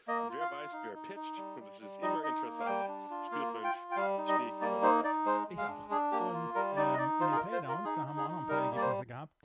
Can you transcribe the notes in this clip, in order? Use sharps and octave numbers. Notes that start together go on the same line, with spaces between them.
A#3 D#5
F4
F5
F4
D#4
D#4
D#4
G3
G3
G3
D#4 D#5
D#4 D#5
A#3
F5
G3 G5
D4
F4
A#3 F5
F4
G5
F4
G5
G3 F5
D#4
D#5
G3
A#3 D5
D#4 C5
D#4 D5
G#3 C5
G#3
F5
D4
D4 G#4
A#3 G4
F4
G3 A#4
D#4 D5
D#5
D#4 D5
F4 C5
G#4
A#4
F4
C5
F4 A#4
D#4 G#4
D#4
G#4
D#4
G3 A#4
A#3
D5
C5